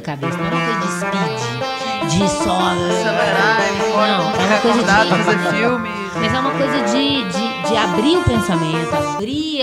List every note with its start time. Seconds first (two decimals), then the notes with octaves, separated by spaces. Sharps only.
0.23 E3
0.31 F3
0.39 E3
0.52 E3
0.81 F3
1.01 G3
1.12 G3
1.21 A3
1.41 A#3
1.61 C4
1.80 C4
2.01 E4
2.21 D4
2.40 E4
2.59 F4
2.89 A3
3.19 A#3
3.33 A#3
3.39 A3
3.59 G3
3.79 A3
3.98 C4
4.18 C4
4.33 A3
4.38 A#3
4.53 C4
4.67 A#3
4.82 F3
4.98 F3
5.10 E3
5.24 F3
6.15 E3
6.45 D3
6.54 E3
6.63 D3
6.75 A#2
6.95 A3
7.15 A#3
7.34 C4
7.64 D4
7.83 F4
7.94 E4
8.14 F4
8.34 F4
8.53 E4
8.73 A#3
8.92 D4